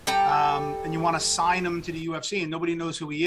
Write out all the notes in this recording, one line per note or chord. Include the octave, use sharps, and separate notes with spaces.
G3 A4 G5 A#5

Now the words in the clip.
um, and you want to sign him to the UFC and nobody knows who he